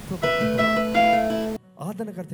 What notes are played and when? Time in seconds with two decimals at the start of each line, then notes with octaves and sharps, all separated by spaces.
0.22 B4 E5
0.41 A3
0.58 A3 E5
0.76 B4
0.95 E4 F5
1.13 A3
1.30 E4